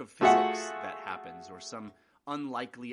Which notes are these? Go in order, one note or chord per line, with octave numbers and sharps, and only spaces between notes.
A3 F4 F#4 G#4 E5 F#5